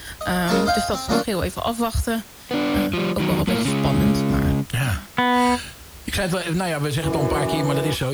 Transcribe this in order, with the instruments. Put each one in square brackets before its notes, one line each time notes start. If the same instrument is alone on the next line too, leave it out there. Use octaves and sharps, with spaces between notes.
[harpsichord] D#5
C#3 G#3 A#3 F4 A5 C#6
C5 D#5 F5 G5 G#5
C4
F#3 A#3 C#4 D4 F4 F#4
[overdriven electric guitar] B3 D4
F3 G3
D#3 F#3
A2 A#3
C#3 G#3
[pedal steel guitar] B3
[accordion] F#2 E3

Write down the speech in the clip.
Um, dus dat is nog heel even afwachten. Uh, ook wel een beetje spannend, maar... Ja. Ik zei het wel, nou ja, we zeggen het al een paar keer, maar dat is zo.